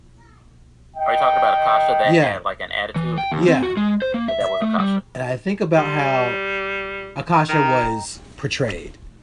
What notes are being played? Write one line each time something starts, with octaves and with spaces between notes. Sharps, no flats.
D#5 G5
E3
G5
D#2
C4
F#4
G#3
C5
A#3
E5
A3
G3
G3 C6 F6
A6
D#3 D#5 G5 A#5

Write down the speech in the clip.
Are you talking about Akashia that yeah. had like an attitude? Yeah. Yeah, that was Akashia. And I think about how Akashia was portrayed